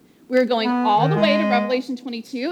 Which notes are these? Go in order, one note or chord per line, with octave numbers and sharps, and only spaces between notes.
B3
D#3
G#3